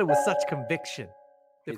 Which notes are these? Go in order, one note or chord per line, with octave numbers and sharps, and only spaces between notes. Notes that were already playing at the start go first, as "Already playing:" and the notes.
C#5 D5 F#5 G#5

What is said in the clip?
it, with such conviction. The He